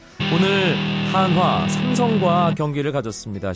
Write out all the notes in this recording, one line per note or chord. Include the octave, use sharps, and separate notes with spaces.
D#3 G3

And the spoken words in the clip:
오늘 한화 삼성과 경기를 가졌습니다.